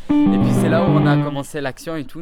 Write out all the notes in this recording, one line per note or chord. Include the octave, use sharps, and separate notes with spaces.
D4
G3
B2
G3
G3
D3
D3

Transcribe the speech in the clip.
Et puis c'est là où on a commencé l'action et tout.